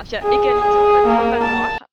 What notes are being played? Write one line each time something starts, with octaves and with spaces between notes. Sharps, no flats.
G#4
G#4
A#3
A5